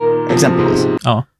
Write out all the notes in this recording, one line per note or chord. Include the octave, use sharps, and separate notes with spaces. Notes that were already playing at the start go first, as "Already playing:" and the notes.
Already playing: A#2 D#3 A#4
C3 F3
C3 F3
G#2 C3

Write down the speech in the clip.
exempelvis. Ja.